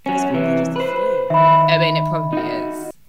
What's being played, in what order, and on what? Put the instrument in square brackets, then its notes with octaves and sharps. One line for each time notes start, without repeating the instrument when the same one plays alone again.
[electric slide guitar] F#3 C#4
C3 E3
B4 C5
[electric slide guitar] D#3 [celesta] E5 B5
[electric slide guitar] D#4 F#4